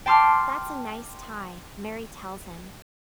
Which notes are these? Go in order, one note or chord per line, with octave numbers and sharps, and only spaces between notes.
G5 A5 C6 D6 F6